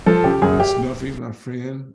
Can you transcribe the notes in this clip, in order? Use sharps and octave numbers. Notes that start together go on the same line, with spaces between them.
F3 A4
C#3 G4
F#2 G#4
G4